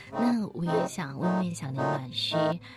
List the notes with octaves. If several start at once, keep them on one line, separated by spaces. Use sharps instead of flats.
C#3 A3 C4 D#4
C#3 A3 C4 D#4
A#2 F#3 A3 D#4
A#2 F#3 A3 D#4
D#3 A3 D#4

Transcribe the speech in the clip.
那我也想问问小林老师，